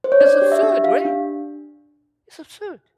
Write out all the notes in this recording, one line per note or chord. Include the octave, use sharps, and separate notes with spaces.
C5
C#5
D4 D5
G4
E5
D4
G4 F5
D4